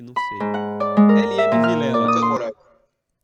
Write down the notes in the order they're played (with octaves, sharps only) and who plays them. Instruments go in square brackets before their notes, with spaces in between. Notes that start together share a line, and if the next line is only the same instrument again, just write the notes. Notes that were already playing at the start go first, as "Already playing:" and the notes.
[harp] B5
G#2
F#5
D5
G#3
A#4
E5
A#2
F6
D5
D#6
C6